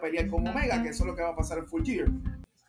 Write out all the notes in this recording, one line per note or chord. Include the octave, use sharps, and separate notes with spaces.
G3
A#3
A3
B3
A#3
C4
D4
C#4
C4
C4